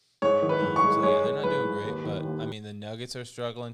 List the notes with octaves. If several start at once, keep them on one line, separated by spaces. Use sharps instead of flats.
G#2 C#5
D#3
B4
G#2
C#6
G#3
G#3 C#5
G#3
G#2 B4
G#2
D#2
D#3
D#2